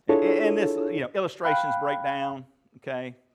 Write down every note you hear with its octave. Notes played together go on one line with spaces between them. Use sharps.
D4 E4 F4 G#4 A4 C#5
F5 G5 B5 F#6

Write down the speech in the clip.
And this, you know, illustrations break down, okay?